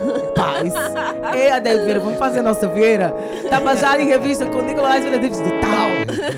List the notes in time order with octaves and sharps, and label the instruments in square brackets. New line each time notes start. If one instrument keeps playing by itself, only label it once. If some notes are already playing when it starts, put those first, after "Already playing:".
Already playing: [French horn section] F#2 D#3 A3 C#5
C#3 E3 G#3 B3 D#5
B2 F#3 A3 C#4
D#2 C#3 E3 A3
D#2 D#3 A3 C#4 C#5
E2 B2 A3 C#4 D#4
E4
D#2 C#3 E3 A3 C#4 E4